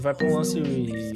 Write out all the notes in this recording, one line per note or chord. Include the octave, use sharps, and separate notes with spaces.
E3 F#3 B3 A#4
D5 A#6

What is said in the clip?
vai pra um lance